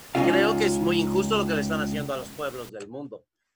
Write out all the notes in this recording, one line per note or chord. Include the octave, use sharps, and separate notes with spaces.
C#2 E3 C#4 D#4 F4 F5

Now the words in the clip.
creo que es muy injusto lo que le están haciendo a los pueblos del mundo.